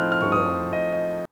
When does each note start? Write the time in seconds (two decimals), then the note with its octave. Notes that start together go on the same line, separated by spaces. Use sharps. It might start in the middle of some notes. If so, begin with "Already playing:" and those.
Already playing: A2 F3 C4 D#4 F6 F#6
0.12 F6
0.22 C#6
0.32 D#6
0.73 D#5
0.93 D#5